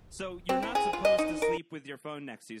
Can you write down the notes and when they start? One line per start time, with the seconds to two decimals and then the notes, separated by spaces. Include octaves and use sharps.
0.49 C4
0.63 E4
0.75 G#4
0.93 F4
1.05 D#5
1.18 D#4
1.42 A#4